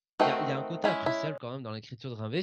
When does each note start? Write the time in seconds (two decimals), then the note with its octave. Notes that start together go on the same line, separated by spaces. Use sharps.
0.20 D#3 A3 C4 F#4
0.84 G#3 C#4 E4
1.06 E4